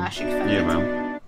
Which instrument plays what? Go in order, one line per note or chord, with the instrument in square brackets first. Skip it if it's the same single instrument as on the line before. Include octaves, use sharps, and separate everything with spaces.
[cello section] B3 D4 D#4 [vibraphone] F#4 E5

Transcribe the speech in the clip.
másik felét. Nyilván.